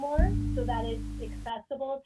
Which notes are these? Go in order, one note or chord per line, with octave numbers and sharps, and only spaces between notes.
G#1 D4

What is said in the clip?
more. so that it's accessible